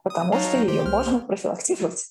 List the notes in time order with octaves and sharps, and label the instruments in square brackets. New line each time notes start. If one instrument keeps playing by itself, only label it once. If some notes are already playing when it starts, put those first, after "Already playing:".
[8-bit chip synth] D#6
[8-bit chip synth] F#3 D#4 [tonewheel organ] C#5 F5 A#5 [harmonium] A5
[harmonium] D#2 G5
[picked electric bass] D#3 [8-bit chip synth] G4 [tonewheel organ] C5
[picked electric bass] C2 [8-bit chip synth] F6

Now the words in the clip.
Потому что ее можно профилактировать.